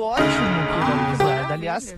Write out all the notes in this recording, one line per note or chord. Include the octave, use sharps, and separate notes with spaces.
D2 C#3 D#4
F2 B2
G4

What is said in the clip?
ótimo, Keila Ah, que Lousada. maravilha. Aliás,